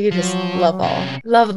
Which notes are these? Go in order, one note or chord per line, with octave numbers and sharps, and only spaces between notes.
F3 F#3
C3 C#4